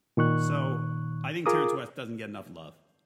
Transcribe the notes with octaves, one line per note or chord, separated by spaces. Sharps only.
A#2 D#3 C#6 F#6
F4 G#4 A#4 D6 D#6